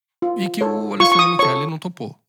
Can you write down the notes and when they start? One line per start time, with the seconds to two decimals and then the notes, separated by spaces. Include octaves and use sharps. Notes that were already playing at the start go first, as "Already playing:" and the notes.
0.22 F4
0.61 A4 C#5
1.00 F4 C#6
1.12 C#6
1.19 D#6
1.39 A4 C#5 C#6